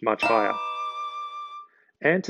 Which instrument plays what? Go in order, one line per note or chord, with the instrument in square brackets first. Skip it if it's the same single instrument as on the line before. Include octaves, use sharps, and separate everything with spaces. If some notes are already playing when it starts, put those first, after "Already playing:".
[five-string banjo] D#4 B4 F5 [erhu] D6 [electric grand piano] E7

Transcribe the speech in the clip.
much higher. Ant